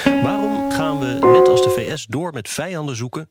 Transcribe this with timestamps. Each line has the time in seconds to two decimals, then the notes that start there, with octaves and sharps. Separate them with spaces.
0.06 C#4
1.23 F#4 C5 C6